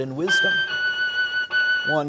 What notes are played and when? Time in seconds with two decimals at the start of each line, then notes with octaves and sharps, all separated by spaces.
0.28 G6
0.69 F#6
1.52 F#6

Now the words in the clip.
in wisdom, one